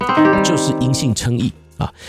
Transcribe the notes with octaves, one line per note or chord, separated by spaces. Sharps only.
B3
C4
D#3
G4
G3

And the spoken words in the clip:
就是因信称义啊，